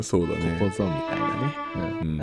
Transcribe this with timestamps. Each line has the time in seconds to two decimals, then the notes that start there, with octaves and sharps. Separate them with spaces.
0.22 A4
0.79 E4
1.07 D4
1.36 D4
1.64 E4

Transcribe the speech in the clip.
あそうだね。ここ。ぞみたいなね、うん。うん。